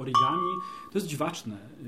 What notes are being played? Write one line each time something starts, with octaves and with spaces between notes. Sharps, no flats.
C#6 D6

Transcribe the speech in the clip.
origami. To jest dziwaczne.